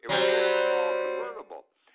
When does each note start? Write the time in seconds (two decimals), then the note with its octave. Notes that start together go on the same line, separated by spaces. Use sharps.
0.09 F#3 G3 C4